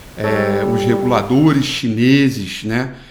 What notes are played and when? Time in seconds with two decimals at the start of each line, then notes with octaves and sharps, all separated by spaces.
0.24 G3 A4 C#5